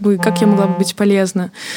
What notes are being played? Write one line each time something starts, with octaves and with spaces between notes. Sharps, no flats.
F3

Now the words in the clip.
бы, как я могла бы быть полезна.